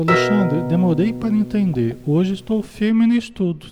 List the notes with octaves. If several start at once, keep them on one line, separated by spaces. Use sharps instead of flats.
B2 A#4 E5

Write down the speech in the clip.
Alexandre, demorei para entender. Hoje estou firme no estudo.